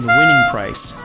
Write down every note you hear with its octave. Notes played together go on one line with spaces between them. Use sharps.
F5